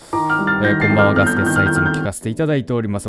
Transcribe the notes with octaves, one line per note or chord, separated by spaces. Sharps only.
D#3 A#5 D6
D6 F6
G3
F6 A6
D#3 G6 A#6
A6 C7
F2
D6 F6
G1 F6
G6
F6
D#3 G6
F6
D#3 G6
F6
G6